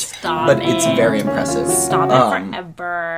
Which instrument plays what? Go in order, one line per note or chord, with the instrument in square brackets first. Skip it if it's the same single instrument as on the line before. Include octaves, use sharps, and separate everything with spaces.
[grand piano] E2 F4
F4
F1 E4
F1 E4
C#3 C4
C#3 C#4
D#2 C#4
D#2 F4
F#3 F#4
C#3 F#4